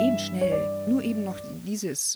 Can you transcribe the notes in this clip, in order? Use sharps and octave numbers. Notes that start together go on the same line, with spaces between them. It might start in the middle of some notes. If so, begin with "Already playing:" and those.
Already playing: G2 E3 E5
C#5
D5